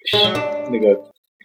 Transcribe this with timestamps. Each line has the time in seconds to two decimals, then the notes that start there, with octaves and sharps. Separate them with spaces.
0.13 G#3
0.24 F#3
0.35 D4